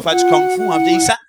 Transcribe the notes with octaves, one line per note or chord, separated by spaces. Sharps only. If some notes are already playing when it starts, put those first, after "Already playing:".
F4 F#5
F#4
F#5
E4